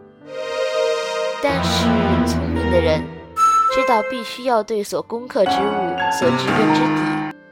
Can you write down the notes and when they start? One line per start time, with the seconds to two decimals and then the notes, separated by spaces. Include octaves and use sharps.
0.24 A#4 C5 D#5
1.49 F2 E3 A#3
1.91 E2
2.56 A#4
3.37 E6
3.68 C5
5.46 F2 C#4 F#5 F#7
5.98 A5 G#6 F7
6.22 C3
6.48 C#2 D#3
6.69 A#5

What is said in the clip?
但是聪明的人，知道必须要对所攻克之物所知根知底，